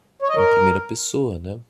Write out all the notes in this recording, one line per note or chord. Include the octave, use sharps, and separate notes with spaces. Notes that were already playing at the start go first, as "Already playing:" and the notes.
C#5
D#5
A#4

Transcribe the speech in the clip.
Em primeira pessoa, né?